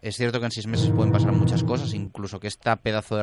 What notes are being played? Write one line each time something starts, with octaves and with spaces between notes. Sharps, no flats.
G#1 F2 G#2 B2 D#3 E3